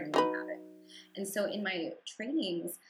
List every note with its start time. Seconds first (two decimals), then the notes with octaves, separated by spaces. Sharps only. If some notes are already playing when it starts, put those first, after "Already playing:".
0.14 F#3 D#4 B4